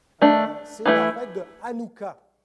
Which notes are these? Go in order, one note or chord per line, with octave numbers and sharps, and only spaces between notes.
A3 D4
E3 A3 E4